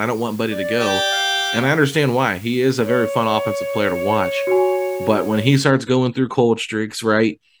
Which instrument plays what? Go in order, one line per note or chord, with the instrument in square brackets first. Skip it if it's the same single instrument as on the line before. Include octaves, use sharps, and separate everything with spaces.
[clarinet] D5
[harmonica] G4
[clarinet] F5
[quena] C#5
[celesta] F#4 G#5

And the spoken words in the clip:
I don't want Buddy to go. And I understand why. He is a very fun offensive player to watch. But when he starts going through cold streaks, right,